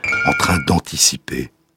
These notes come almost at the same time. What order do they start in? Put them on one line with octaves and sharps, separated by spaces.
D7 C#7 F6